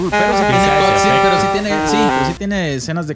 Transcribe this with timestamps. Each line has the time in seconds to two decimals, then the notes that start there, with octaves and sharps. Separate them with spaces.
0.13 G#3
0.32 G3
0.42 G#3
0.52 G3
1.70 D#3
1.89 D3
2.10 C3